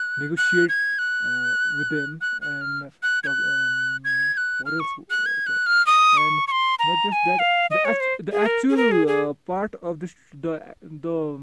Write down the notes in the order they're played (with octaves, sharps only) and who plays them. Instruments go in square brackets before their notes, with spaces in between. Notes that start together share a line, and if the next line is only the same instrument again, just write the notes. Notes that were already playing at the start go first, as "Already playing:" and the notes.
Already playing: [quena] F#6
F#6
G#6
F#6
F#6
F#6
F6
F#6
G#6
F#6
G#6
G#6
F#6
F6
C#6
F#6
G#6
F#6
F6
D#6
C#6
C#6
C6
A#5
A#5
G#5
F5
D#5
C#5
C5
G#4
A#4
G#4
A#4
G#4
G#4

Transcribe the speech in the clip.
negotiate uh, with them, and talk, um, what else? Okay, and not just that the act the actual uh, part of this the the